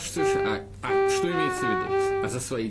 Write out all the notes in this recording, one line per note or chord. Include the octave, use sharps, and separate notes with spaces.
G4
G4
F#4
F#4
G4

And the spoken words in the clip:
что. А, а, что имеется в виду? А за свои